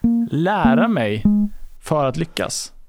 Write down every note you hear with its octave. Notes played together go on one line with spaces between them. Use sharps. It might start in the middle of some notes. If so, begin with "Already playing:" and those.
A#3
A#3
G#3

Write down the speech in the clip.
lära mig för att lyckas?